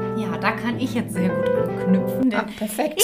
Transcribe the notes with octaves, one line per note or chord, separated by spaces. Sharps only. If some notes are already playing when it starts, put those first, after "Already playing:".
Already playing: B2 G3 A4
B2 G3
A2 G3
A2 G3 B4
C5
B4
B2 G3 A4
G4
B4
C5
B2 G3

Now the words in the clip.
Ja, da kann ich jetzt sehr gut anknüpfen, denn ah, perfekt.